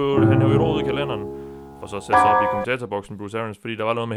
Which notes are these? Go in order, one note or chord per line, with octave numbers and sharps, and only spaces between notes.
A2 C3 G3
C#2
C5 F#5 A#5 B5 D6 G#6